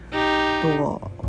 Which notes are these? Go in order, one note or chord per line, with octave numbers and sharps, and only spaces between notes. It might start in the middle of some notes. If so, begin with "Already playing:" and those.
D#4 G4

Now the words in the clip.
とは